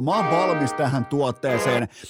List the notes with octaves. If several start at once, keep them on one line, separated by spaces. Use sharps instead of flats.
G#2 D#3 A#3 D#4 G4
G2 F3 G#3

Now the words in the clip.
Mä oon valmis tähän tuotteeseen.